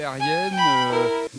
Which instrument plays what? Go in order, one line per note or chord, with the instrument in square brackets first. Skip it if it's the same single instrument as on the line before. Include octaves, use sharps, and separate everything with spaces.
[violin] G#5
G5 B5
E4 A#4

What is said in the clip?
aérienne, euh,